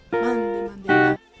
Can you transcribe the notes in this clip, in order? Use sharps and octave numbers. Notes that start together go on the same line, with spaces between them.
F4 A#4
C2 D#4 F#4 G4